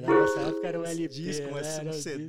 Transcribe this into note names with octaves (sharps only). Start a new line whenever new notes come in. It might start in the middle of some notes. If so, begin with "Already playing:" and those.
E4 G4 G#4 C5